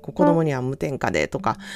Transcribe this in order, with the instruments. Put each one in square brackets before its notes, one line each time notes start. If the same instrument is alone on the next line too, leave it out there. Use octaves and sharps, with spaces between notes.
[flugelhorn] D4